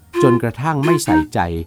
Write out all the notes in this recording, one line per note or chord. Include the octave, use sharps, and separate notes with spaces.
F4
F4
D#4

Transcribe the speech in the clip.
จนกระทั่งไม่ใส่ใจ